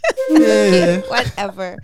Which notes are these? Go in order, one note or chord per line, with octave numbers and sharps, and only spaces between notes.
C5
D#4
C5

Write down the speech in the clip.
yeah. Whatever.